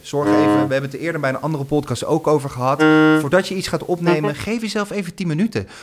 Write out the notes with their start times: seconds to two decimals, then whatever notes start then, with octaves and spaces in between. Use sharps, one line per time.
0.24 G#2
2.80 D#3
4.07 F3
4.23 G#3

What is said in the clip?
Zorg even, we hebben het er eerder bij een andere podcast ook over gehad. Voordat je iets gaat opnemen, geef jezelf even 10 minuten.